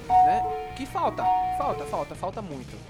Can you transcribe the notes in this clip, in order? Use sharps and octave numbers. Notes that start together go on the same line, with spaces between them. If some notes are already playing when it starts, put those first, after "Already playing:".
Already playing: D#4 A#4
F#5 A#5
F4 A4
D#4 F#4
F#5 A#5
F4 A4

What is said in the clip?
né? Que falta, falta, falta, falta muito,